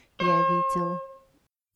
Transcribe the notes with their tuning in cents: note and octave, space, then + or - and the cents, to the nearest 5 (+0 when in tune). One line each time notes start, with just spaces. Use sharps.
C5 +45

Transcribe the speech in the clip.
я видел